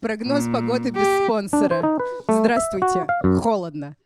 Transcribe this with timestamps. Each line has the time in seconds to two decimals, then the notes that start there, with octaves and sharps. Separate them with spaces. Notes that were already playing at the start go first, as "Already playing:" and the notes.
0.24 A#2
0.96 G4
1.53 D4
1.71 C5
1.83 D#4
2.00 B4
2.29 A3
2.57 E5
2.82 F#4
3.09 F5
3.24 F#2